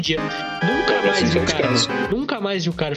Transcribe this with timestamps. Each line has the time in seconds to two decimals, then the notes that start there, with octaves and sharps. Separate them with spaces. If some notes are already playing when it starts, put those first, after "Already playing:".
0.17 D#3 G#3 C4 D4 D#4
0.29 F5 G5 D6
0.61 G#4 B4 D5 G5 G#5
1.20 F2 D4
1.62 A#2 C#4 D4 B5 D#6 E6
1.89 G#3 B3 C4 F#4 G4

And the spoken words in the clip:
dia. Nunca mais sim, vi o cara. Nunca mais vi o cara.